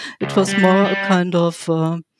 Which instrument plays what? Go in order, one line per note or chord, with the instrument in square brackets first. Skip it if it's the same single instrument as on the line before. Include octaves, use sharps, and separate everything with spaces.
[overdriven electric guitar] C#2
G3
G3